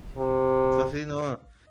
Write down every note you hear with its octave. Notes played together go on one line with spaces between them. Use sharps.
C3